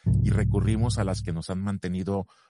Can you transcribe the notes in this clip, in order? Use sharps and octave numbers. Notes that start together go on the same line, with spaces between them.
C2 G#2 C3 F3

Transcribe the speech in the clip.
y recurrimos a las que nos han mantenido